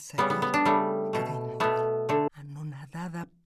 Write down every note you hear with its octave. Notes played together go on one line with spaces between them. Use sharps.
C#3 G3 B3
B3
B3
D4
C#3 G3 A3
B2 A3
B2 A3 B3
D3 A3